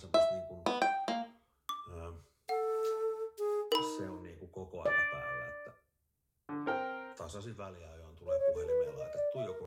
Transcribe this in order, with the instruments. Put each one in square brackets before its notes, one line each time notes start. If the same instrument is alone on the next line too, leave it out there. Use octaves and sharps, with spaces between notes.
[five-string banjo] E5
B3
G5
A#3
[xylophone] D6
[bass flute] A4 [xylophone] F#5
[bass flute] G#4
[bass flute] D#4 [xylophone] A#4 B5
[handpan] D5
[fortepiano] D3
C4 A#4 G5
[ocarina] C#5
C#5
A4
B4
A#4
D#5
D5
E5
A#4